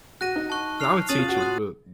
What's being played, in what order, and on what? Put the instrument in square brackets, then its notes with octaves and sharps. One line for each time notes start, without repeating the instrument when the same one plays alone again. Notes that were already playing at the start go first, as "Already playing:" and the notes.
[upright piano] F#4 [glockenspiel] F#6 A#6 D#7
[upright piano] D#4
[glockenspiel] A5 C#6 F#6
F6 C7 F7
[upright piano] C#4 [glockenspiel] D#6 A6 D#7 F#7
[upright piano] F4
F#4
[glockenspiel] C6 D#6 F#6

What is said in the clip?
our teachers were